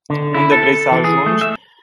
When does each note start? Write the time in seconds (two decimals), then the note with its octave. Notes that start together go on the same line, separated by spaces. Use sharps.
0.10 D3
0.34 E4
0.52 A4
0.91 E3
1.04 G#4
1.26 A3
1.41 E5